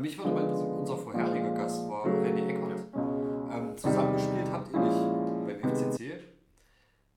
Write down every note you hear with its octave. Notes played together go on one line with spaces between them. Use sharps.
D3 F3 G#3 B3
A#2 F3 G#3
C#3 F#3 A3
C#2 B2 G#3 C#4
E2 C3 D#3 G3
A#2 F3 G#3 C#4 E4
C3 D#3 G#3 B3